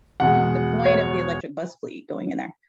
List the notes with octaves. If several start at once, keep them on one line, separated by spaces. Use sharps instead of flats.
E2 B2 G#3 F#5
C#5